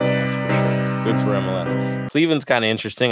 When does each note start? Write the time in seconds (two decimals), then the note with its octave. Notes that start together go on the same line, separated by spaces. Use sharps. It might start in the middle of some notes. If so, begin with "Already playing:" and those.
Already playing: C3 G3 C4 D#4 B4 D5
0.49 C3 G3 C4 D#4
1.07 C3 G3 C4 D#4
1.66 C3 G3 C4 D#4 G4 B4